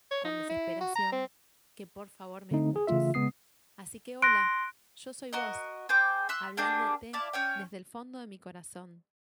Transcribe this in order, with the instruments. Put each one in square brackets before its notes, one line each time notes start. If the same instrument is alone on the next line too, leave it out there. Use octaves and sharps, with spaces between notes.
[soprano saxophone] C#5
D#4
E4
F#4
A#5
C4
[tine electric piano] D3 A3 C4 D#4
G#4
C#3 E3 A3 F4 E5
C#3 G#3 B3 D#6 C7
[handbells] C6 A#6 [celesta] F#6 D7
[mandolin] F#4 A#4 D#5
G#4 C5 G5 D6
E5 C6 E6 F#6
A#3 D4 G4 G#4
E4 D5 F5 A5
C#4 C#5 G5